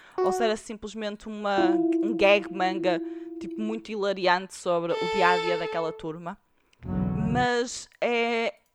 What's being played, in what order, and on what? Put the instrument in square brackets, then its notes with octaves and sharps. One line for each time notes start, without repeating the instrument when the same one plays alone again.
[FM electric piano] F#4
E4 F4
[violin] A4
[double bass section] F#1 B1 D3 E3 F#3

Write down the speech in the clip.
ou se era simplesmente uma, um gag manga tipo muito hilariante sobre o dia a dia daquela turma. Mas é,